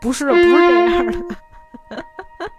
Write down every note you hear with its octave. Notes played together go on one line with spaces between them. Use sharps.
F4